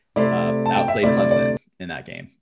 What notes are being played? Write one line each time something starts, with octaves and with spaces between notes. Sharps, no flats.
C3 A3 C4 E4 D5
A5
G5
E5
D2 C3 A3 E4 D5
D5
D5